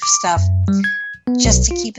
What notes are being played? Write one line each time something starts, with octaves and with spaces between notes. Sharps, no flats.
D6
F#2
G3
G#6
B3
B1
F4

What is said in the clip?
stuff just to keep